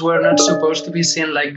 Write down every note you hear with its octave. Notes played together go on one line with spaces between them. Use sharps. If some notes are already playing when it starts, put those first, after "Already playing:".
C#5
D5
D4
A4
D#5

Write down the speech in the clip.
were not supposed to be seen like